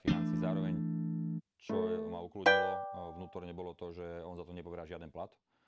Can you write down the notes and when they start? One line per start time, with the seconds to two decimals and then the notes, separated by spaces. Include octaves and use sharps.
0.08 E3 F3 A3 D4
1.69 A3
2.46 B4 D5 G5